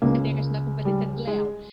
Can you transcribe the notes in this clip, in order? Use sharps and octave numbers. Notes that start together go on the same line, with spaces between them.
C#2 C#3 A#3
G3
G#3